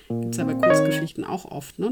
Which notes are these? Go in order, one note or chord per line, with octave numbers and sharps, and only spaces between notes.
A#2
C4
D#5
D#3 C#5